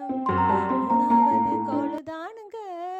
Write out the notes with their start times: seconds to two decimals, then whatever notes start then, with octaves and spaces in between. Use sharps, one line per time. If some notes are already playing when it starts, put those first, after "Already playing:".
Already playing: G5
0.09 C4
0.26 F#2 C6
0.38 A#5
0.49 G3 A5
0.69 C4 C6
0.90 A#3 A#5
1.10 A#3 A#5
1.22 A5
1.31 A2 A#5
1.52 A2
1.72 D4